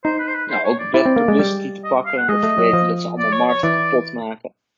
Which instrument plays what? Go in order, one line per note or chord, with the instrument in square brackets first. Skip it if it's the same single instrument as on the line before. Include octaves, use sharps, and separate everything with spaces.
[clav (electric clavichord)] D#4 [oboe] C5
[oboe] B4
C5
B4
C5
C#5
D5
[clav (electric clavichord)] E4 [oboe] D5
[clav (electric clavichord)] C4
A#3
G#3
G3
[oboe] D#5
F5
F#5
[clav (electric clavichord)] G#3 [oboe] D#5
[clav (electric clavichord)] A3
F#3
F3
[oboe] D5
C#5
C#5
[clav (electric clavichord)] E3 [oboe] D5